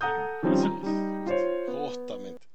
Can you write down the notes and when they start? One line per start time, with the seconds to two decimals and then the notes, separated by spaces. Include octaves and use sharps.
0.01 A4 F#5 A#5 D#6 G6
0.43 D#3 F3 G3 C4 C#4 D#4
0.63 A#5
0.83 G3 D#4
1.26 F4 C5 C#5
1.67 B3